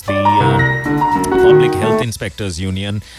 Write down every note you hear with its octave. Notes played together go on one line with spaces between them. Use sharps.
D5
A#5
C2
A#6
D3
A#5
F#2
F#4
D#3
A3